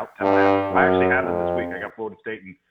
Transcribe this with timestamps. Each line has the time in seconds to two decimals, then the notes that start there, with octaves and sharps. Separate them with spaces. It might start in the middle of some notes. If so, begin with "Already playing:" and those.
0.21 G2
0.72 F#2
1.23 F2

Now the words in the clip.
Tallahassee. I actually have them this week. I got Florida State in,